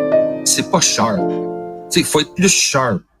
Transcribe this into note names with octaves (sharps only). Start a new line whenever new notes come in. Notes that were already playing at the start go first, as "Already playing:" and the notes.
Already playing: D#3 A3 C4 D#4 D5
D#5
F3 A3 D4 F4 F5